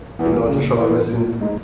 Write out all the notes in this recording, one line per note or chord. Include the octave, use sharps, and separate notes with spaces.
E3 B3 E4 B4
C#3
E3 B3 E4 B4
A#2
G#3 D#4